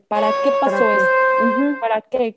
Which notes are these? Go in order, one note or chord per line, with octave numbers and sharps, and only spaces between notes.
C#5
C5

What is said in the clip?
¿Para qué pasó esto? ¿Para qué?